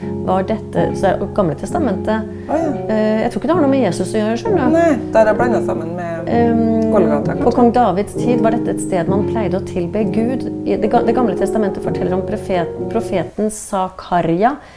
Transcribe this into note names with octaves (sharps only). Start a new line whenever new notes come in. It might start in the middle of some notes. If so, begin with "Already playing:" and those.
Already playing: F#2 C#3 F3 G#3 A#5
F2 C#3 G#3 G#5
F#2 F3 G#3
F5
C3 F#3 F#5
A#2 F3 G#3
F#2 D#3 F#3 D#5
C5
A#4
A#2 F3 G#3 G#4
C5
F#2 D#3 G#3 A#4
F2 C#3 F#3 C5
A#4
C5
C3 D#3 G#3 A#4
C5
A#4
F#2 C#3 F3
G#2 D#3 F#3 G#4
C#5
C5
G#2 F3 G#3 A#4
G#4
F#4
G#4
F2 C#3 F#3 A#4
C#5
C5
A#4
A#2 F#3